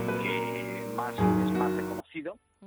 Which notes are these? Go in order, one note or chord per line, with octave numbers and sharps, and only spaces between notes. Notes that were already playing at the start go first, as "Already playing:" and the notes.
Already playing: C2 A#2 F#3 A#3
B4
A#4
F#1 F#2 D#3 G#4
F#4